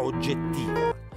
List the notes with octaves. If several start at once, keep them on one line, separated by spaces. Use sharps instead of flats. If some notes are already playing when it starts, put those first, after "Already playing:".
Already playing: E2 E3
E2
E3
G#4
A#4